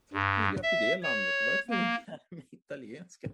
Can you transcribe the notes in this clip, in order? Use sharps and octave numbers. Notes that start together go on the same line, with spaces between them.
G2
E5
C#5
A#3